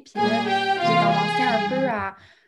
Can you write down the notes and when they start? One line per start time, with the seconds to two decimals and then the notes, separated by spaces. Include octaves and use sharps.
0.17 A#2 G3 A#3 G#4 G#5
0.48 G4 G5
0.80 C3 E3 A#3 F4 F5
1.11 G#4 G#5
1.44 G2 E3 G#3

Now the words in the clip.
Puis là, j'ai commencé un peu à,